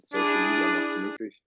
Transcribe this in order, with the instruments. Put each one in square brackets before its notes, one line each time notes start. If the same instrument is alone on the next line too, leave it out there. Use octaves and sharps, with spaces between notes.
[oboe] D4 [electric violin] E4 G#4